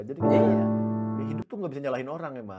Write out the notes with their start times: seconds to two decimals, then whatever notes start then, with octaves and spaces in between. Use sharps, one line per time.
0.20 A2 F3 A3 D4 G4